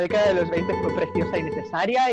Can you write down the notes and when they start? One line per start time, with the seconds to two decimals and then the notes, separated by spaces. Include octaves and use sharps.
0.10 B4
0.25 A4
0.41 A4
0.57 B4
0.73 A4
0.83 A4
0.89 B4
1.15 A4
1.21 B4
1.36 A4
1.52 A4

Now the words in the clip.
década de los 20 fue preciosa y necesaria